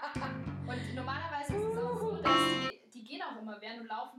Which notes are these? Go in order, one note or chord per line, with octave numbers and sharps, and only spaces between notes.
G#1 A#2 C4
F#2 C#3
F2 E3 F#3
F#1 F#3 C4 D4 E4 F4 C#6 E6